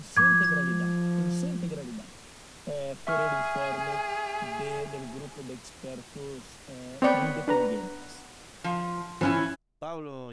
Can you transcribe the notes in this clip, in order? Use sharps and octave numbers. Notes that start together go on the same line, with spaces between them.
F3 D6 G#6
G#4 E5 C#6 F6
B3 C4 C#5 D5 G5
D4 B4 A#5
F3
G#1 E3 F3 C#4 E4